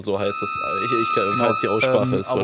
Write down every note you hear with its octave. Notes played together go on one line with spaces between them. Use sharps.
D#6 E6